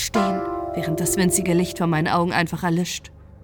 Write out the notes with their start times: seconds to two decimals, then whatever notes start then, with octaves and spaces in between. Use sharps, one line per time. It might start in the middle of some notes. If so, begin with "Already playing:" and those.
0.15 E4 F4 G4 D5 E5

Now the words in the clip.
stehen, während das winzige Licht vor meinen Augen einfach erlischt,